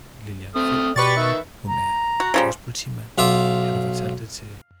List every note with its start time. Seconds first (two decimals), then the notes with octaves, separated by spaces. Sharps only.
0.56 A3 C4 D#6 F6
0.96 B2 G4 B4 D5 C#6 A6
1.17 D#3 E5
1.67 A#5
2.20 F#4
2.34 C#3 F3 G3
3.18 B1 F4 E5 D6